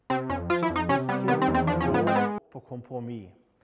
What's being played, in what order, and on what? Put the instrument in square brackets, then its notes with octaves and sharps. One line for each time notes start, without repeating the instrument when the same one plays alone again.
[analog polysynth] C3 C4
F2 C#4
F3 F4
E4
F2
D#4
C3 C#4
G3 B3
D#3 B3
C4
E2
C4
F3 D4
C#4
G#2
B3
G#3 C4
B3